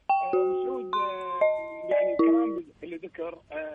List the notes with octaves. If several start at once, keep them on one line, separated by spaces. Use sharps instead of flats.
G5
F#4
C6
D#5
D5
E4